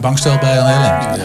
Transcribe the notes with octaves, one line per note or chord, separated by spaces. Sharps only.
G#3 B4 E5
B3 C#4 F#4 G#5